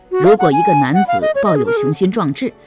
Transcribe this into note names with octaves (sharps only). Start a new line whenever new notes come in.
F#4
F5
F#5
G#5
F#5
F5
D#5
C#5
D#5
G#4
A#4
G#4